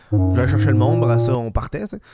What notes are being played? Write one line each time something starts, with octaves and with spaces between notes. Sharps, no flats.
G#2
F#2
F#2
G#2
A#2